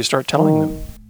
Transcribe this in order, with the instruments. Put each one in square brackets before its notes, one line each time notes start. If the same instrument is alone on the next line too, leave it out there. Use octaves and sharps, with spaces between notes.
[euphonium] D#3